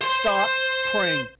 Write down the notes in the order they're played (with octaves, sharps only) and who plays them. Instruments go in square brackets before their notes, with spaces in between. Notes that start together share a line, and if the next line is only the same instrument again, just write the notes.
[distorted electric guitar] C5 C6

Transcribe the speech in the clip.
stopped praying